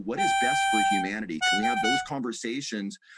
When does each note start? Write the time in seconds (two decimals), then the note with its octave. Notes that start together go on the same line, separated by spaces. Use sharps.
0.19 G5
1.42 F#5
1.63 G5
1.76 G5
1.83 F#5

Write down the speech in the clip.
What is best for humanity? Can we have those conversations?